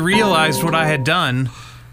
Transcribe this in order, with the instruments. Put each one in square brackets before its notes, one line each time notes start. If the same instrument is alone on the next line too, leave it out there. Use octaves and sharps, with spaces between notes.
[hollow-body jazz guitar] C#2 [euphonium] C3 [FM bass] G3 [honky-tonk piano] A#5 G#6